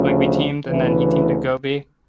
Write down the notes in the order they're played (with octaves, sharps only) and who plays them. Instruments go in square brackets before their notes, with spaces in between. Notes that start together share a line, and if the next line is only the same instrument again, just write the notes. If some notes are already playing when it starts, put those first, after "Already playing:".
Already playing: [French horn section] D2 C#3 F3
D2 C#3 E3